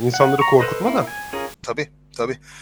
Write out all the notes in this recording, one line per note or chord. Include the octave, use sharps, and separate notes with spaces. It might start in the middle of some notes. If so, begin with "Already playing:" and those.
F#5
A#5 C#6
A4 B4 C5 D#5
A#3 E4
G#5
C#4 F4 G#4 A#4